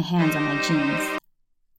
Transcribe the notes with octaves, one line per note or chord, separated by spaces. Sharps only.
G3 D#4 G4 C5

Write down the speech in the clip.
hands on my jeans.